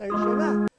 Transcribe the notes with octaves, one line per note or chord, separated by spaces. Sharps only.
G#3 F4 G#4